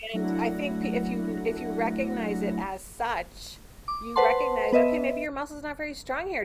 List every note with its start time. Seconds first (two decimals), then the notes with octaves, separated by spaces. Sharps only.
0.14 F#3 A3 D4 E4 F#5 A#6
3.88 D6
4.16 B4 C5 F#5 A5 C6
4.72 B3 B4 D#5 E5